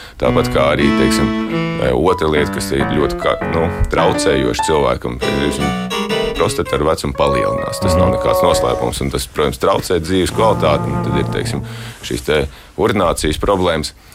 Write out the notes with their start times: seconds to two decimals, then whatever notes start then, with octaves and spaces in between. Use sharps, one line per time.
0.25 B2
0.79 A3 E4
1.51 E3
2.07 B5
2.37 G2
2.80 A1
3.00 F3
3.22 E5
3.41 F#1
3.98 E2
4.14 D4
4.59 A5
5.21 F2 C3 G#3 C#4 G4 B4
5.58 B1 F#3 D5 F#5
5.90 G3 G#3 D4 A#4 C#5
6.10 C3 D#3 G3 A3 D#4 B4
6.35 C#3 C#4
6.66 C5
7.15 C#5
7.32 E3
7.58 D#5
7.81 F#3
7.94 D3
8.25 F#3
8.51 D#3
10.28 D1 A#2 F3 A3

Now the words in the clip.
Tāpat kā arī teiksim, Otra lieta, kas ir ļoti nu, traucējoša cilvēkam, ir viņa prostata ar vecumu palielinās. Tas mm -hmm. nav mhm. nekāds noslēpums, un tas, protams, traucē dzīves kvalitāti. Tad ir teiksim, šīs te urinācijas problēmas.